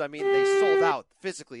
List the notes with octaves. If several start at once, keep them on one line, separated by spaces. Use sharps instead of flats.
G4